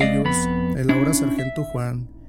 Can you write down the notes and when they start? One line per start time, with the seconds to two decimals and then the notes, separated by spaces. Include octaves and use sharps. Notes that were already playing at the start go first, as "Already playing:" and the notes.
0.01 G#3 D5 D#5 F5
0.24 F2 B3 B5
0.89 C#4 D4 E4
1.39 E5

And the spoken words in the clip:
ellos el ahora sargento Juan,